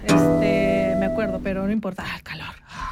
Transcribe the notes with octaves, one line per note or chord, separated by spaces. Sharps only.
E2 G2 D#5 E5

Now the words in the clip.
Mm. Este, me acuerdo, pero no importa, ah, el calor.